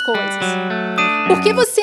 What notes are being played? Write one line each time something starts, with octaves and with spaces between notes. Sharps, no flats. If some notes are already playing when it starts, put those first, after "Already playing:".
Already playing: F#6 F#7
G3
F#3
A3
D4 D#6 D#7
F#2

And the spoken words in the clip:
coisas. Porque você